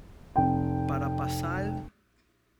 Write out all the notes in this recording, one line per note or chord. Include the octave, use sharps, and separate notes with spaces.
F1 G5